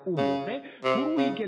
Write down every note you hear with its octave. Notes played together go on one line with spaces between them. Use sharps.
C#3
C3
C#3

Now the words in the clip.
اون موقع گروهی که